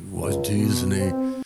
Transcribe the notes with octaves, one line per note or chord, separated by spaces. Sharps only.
C#2
B2
C4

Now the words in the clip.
Walt Disney,